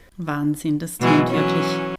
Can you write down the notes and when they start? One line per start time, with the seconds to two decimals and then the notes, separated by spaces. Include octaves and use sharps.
1.00 B2 E3 F#3 G#3
1.30 E3 F#3 C#4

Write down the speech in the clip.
Wahnsinn, das tönt wirklich